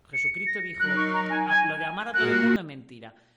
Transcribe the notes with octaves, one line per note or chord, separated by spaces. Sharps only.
C#7
A#6
F#3 D#4 A#4 F#6
C#6
A#5
G#5
G#5
A#2 A#3 F#4 A#4 F#6